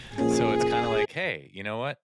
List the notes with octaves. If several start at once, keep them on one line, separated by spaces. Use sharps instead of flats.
A#2 F3 A#3 C#4 G#4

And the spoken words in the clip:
so it's kind of like, hey, you know what?